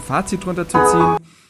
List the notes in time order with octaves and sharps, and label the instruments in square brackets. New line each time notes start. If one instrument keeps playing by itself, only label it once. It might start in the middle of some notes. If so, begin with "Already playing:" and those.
Already playing: [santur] B4
[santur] B3 D#4 G#4 B4 [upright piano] F#5 B5
[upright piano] G#5 C#6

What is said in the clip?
Fazit drunter zu ziehen,